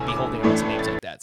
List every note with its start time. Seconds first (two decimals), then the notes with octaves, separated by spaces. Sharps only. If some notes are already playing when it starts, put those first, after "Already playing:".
Already playing: D2 C#3 E3 A3 G#5 E6
0.08 D6
0.43 A1 A2 E3 A3 D4
0.79 A6